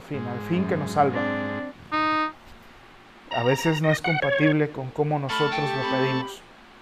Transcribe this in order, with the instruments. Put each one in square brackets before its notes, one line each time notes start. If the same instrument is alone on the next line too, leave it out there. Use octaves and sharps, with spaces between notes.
[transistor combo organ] G#2
[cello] F#2
C4 D4
[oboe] D#4
[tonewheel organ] A#5
D#5
F#5
C#5
[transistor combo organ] A3 A5 C#6 [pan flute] B5 [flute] F6
[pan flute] G5
[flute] G4
[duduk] C4 [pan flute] B5